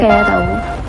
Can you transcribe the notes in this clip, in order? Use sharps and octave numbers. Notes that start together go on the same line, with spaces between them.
F5